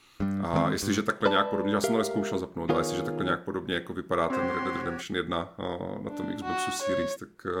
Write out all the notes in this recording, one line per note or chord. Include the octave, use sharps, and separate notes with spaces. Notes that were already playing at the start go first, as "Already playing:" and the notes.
G2 G3
D#3 G#3 A3 C4
G2
B4 D5 A5
G4 A#4 E5 F5
D#3 B3 F4 G#4 A#4 C#5
C4 F#4 G4 C5 C#5 C6
D4
F#4
C#5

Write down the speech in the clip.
A jestliže takhle nějak podobně, já jsem to neskoušel zapnout, ale jestliže takhle nějak podobně jako vypadá ten Red Dead Redemption 1 na tom Xboxu Series, tak